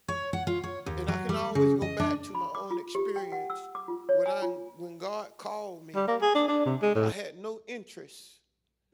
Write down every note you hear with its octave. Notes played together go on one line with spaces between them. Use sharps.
C#5
F#5
F4
C#5
D#2
F#3
G3
C#3
D#5
D4
B5
D6
F4
G4
G5
F#5
E6
D6
F4
C#5
G#5
F4
G3
A#3
G#4
D4
D4
C3
G#3
A2